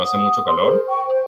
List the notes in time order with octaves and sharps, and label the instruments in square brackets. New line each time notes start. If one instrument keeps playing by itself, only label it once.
[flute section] F#5 D#6
C6
G#4 A#4 C5
G5 C#6
C5 G5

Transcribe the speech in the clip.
hace mucho calor.